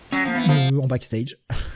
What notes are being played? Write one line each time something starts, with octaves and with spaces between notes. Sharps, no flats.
F#3 C#4
F3 A#3
E3 B3
F3